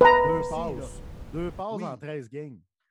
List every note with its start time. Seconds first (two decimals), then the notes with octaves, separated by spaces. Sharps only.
0.01 B4 A#5